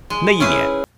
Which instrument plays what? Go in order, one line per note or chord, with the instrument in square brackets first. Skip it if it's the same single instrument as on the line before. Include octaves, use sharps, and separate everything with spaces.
[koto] G#3
C#4 E4 G#4 B4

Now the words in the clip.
那一年，